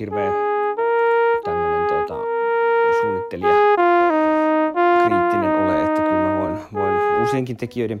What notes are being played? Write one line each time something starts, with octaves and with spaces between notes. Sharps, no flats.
G#4
A#4
G#4
A#4
G#4
F4
D#4
F4
F4
D#4
G#4